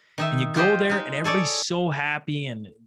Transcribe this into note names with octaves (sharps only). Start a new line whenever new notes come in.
D#3 D#4 E5
F4 G4 C5 D#5
G#3 D#4
G#4 A4 C#5 D5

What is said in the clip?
and you go there and everybody's so happy and